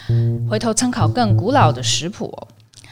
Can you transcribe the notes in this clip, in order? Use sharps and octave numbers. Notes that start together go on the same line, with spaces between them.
A#2
A2
A2
A#2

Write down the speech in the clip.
回头参考更古老的食谱哦。